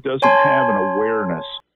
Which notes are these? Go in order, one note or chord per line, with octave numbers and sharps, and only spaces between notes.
C#5 G#5 A5 C6 G#6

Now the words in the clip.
doesn't have an awareness